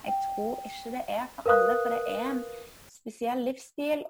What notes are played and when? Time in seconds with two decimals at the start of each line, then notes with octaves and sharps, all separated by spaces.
0.08 G5
1.46 A#4 B4 F5 D#6 F#6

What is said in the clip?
Jeg tror ikke det er for alle, for det er en spesiell livsstil.